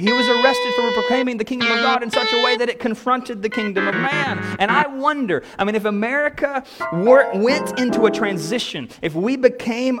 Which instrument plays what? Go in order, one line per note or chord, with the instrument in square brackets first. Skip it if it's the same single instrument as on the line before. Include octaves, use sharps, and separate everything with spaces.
[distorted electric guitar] B4
A#3
A4
[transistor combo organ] B4 C6
D4 E4 G4 G#4 C5
E3 F3 F#4 G4 A#4 C#5
D#3 G#3 F4 C#5 D5
G#2 F#3
F3 F#3 A#3 F#4
[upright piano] E5 A#5 C6 D6 F6 B6
A#4 E5 F5 G#5
C#2 F#3 G#3 C5 E7
F#6 G6
E3 G#3 D4 E4 G4 G#4